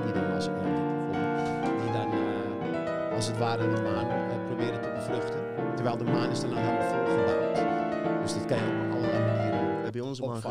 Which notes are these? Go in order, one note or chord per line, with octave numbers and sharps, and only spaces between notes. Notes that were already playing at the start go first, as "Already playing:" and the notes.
Already playing: D3 F#3 A#3 D#4 B4 C#5
D3 F#3 A#3 D#4
D3 F3 A#3
D3 F3 A#3 F#5
F#5
A#2 G3 C4 E4 G5
G#5
A#2 G3 C4 E4
E3 G3 B3 F#5
E5
D#5
D#5
E3 G3 B3 A4
A#4
A2 F#3 B3 E4 B4
C#5
D5
G#5
A2 F#3 B3 E4 G5
A#2 G3 A#3 D#4 D#5
D5
D#5
E5
A#2 G3 A#3 D#4 F#5
C3 E3 A3 D4 F4
C3 E3 A3 D4 F4
F3 A#3 C#4 E4 F5
F5
C5
A#4
F3 A#3 C#4 E4 A#4
D5
D#5
E5
E3 A3 D4 F4 F5
F#5
E5
D#5
E3 A3 D4 F4
A2 E3 G3
A2 E3 G3 D5
D#5
E5
F5
D#3 G3 B3 E4 G#5